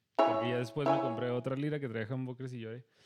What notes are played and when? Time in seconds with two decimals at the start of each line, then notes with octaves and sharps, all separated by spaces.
0.19 E4 C#5 G#5
0.86 E4 C#5 G#5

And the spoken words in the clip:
Porque ya después me compré otra lira que traía humbuckers y lloré.